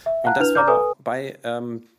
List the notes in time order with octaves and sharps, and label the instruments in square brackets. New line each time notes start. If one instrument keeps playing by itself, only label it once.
[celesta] E5
F5 F#5 A5 A#5 F#6
D4 E4 B4 F6 F7
D5 A#5 D6 F6 G6
A4 B4 G#5 D#6